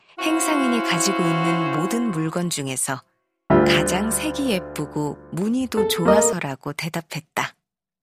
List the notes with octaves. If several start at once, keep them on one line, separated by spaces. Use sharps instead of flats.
C#4 E4 F#4 C5 F5
D2 D3 G3 F4 E5
A4
A#3 D#5